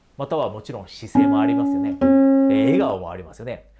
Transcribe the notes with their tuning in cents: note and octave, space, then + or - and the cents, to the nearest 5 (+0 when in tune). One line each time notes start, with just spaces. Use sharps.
C#4 +20
C#4 -40